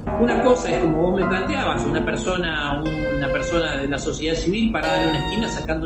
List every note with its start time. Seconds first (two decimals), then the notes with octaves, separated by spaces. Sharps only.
0.07 D#2 D#5 G#5
0.28 E4 G4 D5 F5 F#5 G#5
0.68 A#3 F#4 E5
1.21 G2 C#5 E5 C6 D#6 F6
1.69 A#2 G#5
1.91 A3 B3
2.86 C5
4.83 D#3 E3 F#3 A#4 A#5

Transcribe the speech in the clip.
Una cosa es como vos me planteabas, una persona, una persona de la sociedad civil parada en una esquina sacando